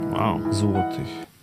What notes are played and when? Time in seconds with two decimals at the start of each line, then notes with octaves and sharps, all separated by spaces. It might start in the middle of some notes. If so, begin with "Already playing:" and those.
Already playing: G#2 E3
0.14 G#2
0.45 E3
0.75 F#5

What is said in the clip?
wow. złotych.